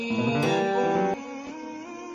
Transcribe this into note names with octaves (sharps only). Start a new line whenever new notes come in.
A2
B2
C#3
D3
E3 G3
E3
F#3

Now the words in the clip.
أَكُن